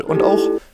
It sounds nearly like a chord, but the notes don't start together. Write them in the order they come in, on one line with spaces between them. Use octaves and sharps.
D#4 G4 A4 A3 E4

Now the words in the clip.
Und auch